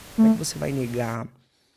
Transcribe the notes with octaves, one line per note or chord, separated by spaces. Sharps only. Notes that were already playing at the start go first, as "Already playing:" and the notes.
A3